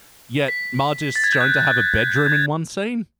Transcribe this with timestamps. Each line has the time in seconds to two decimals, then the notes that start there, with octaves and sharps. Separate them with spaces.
0.48 B6
1.16 A6
1.24 G#6
1.33 G6
1.41 F#6
1.49 G6
2.16 G6
2.26 G#6